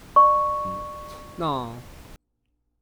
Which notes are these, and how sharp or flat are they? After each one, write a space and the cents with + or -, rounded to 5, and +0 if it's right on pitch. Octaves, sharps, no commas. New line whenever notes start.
D5 +30 C#6 +0